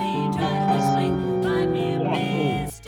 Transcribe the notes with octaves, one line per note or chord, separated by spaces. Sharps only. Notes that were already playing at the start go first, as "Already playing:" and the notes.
Already playing: G3 A5
D3
G3 G5
C#3 G5
F#3
B2
E3
C#3
G3 F#5
D3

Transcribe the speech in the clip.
Oh, krass. Boah, oh.